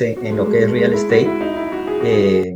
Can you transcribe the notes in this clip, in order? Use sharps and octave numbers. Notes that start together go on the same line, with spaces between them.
F#4
A3
G#3
G#3
A3
G#3
G#3
E4
F#4
E4
D#4
E4
F#4
G#4
F#4
G#4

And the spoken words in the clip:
en, en lo que es real estate